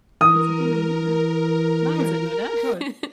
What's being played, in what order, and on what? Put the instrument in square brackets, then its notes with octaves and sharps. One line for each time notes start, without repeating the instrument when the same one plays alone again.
[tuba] E3 [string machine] A#4 [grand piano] D#6